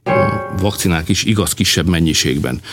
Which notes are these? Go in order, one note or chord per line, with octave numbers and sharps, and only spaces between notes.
G3 G#4 C5 C#5